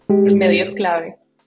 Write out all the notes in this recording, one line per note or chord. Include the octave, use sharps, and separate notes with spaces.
G#3 G4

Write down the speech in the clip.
el, medio, es clave.